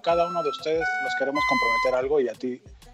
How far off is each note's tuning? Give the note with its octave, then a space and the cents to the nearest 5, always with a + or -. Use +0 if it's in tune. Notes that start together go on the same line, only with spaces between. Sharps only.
E6 +20
F#5 +5
C6 -40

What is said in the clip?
cada uno de ustedes los queremos comprometer algo y a ti